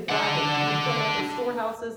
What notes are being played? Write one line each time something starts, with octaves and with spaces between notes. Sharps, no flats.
D4 F#5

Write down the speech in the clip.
the guy that you know filled up his storehouses